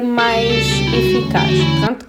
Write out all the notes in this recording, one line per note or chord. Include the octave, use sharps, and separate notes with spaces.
A4
C#2 B2 G3 G4
A4
G4
E4
F#4
E2 D3 A3 C#4
G4
F#4
E4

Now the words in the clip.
mais eficaz. Pronto,